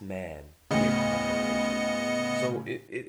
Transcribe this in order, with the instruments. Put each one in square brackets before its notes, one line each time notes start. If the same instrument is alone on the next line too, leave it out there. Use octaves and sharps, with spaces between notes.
[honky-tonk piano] D2 A2 C#3 [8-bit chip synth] B3 D#5 C#7